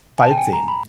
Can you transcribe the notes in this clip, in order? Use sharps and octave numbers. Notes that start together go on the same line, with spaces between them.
G#5
A5
G5
G#5
A#5
B5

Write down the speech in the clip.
bald sehen.